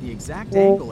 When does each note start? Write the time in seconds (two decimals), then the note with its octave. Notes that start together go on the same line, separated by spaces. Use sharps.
0.54 G3